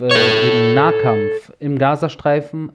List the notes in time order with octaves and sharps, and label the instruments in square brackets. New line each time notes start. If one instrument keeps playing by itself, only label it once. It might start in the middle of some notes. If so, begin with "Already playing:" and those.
[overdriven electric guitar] A4 C#5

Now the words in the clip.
äh, im Nahkampf, im Gazastreifen,